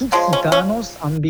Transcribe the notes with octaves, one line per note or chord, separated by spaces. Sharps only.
C#3 F3 G#3 C4
C#4
C#4